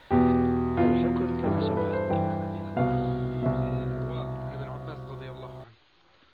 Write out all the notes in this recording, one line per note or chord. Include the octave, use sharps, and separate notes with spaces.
E2 B2 G4
E2 B2 F4
G2 E3 G4
A4
B4
C5
G2 E3 G5
C2 B2 F5
C2 B2 E5